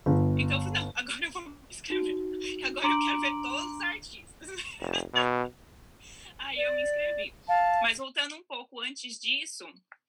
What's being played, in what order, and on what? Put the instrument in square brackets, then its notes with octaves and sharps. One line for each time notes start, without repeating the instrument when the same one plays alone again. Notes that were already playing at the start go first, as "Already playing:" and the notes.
[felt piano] G1
[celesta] D#4 F#4
D4 A#5 C6 D6 D7 F#7
[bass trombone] F1
B2
[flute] D5
[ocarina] F5 [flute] A5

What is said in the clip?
Então eu falei, não, agora eu vou me inscrever. Que agora eu quero ver todos os artistas. Aí eu me inscrevi. Mas voltando um pouco antes disso,